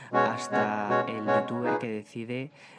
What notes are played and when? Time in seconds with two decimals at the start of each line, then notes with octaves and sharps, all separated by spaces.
0.12 B2 G#3 C#4 F#4 C#5
0.50 B2 G#3 C#4 F#4 C#5
0.87 B2 G#3 C#4 F#4 C#5
1.25 B2 G#3 C#4 F#4 C#5
1.62 A#2 A#3 D#4 G#4 B4